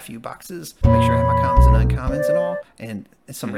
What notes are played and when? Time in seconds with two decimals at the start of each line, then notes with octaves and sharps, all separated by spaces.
0.84 E2 A#2 C#5 B5
1.57 B1
2.07 B3 C5 D5